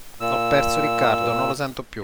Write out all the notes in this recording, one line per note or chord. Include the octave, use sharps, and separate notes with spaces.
A#2 E6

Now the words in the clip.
Ho perso Riccardo, non lo sento più.